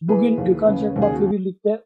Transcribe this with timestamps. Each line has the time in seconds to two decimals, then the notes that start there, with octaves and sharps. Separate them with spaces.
0.08 E3 G#4 B4
0.38 D#2
0.67 C#3
0.96 D#2
1.02 G#4
1.13 F#4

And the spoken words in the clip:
Bugün Gökhan Çakmak'la birlikte